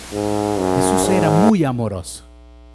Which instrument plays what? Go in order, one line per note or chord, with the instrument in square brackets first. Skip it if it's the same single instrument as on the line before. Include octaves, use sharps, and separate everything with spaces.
[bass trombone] G#2
F#2
G#2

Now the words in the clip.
Jesús era muy amoroso.